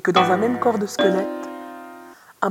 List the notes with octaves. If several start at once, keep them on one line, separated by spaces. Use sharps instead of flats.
G#2 F3 B3 F#4 G4 D#6
C4 D#4 F4 D5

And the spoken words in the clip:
que dans un même corps de squelette, un